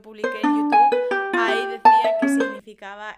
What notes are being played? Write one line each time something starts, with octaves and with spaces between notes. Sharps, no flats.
C5
D4
G#5
B4
G4
F4
G4
A5
E5
C#4
C5